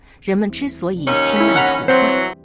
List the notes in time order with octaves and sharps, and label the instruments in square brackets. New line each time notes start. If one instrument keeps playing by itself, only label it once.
[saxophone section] D#2 C#4
[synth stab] E4 B6
F#5 A#5 B5
[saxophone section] E3 F#3 [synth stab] C4 C5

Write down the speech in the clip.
人们之所以青睐土葬，